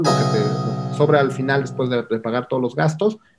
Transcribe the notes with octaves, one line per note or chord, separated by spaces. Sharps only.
B1 C#3 D#5 E5 G#5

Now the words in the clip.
Lo que te lo sobra al final después de, pagar todos los gastos